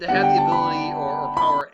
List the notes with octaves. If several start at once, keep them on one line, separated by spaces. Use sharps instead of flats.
D3 G3 B3 F#5
G5
A5
B5
B5